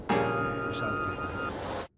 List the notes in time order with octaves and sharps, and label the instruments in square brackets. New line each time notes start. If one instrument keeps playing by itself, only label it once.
[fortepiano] A#1 G3 G#4 [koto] A#2 C#3 [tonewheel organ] D#6 F6